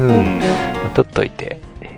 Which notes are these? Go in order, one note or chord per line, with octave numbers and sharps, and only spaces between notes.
A#3 D#4 F#4
C#4 F4
F#3 D#4 F#4
C#4 F4
A#3 C#4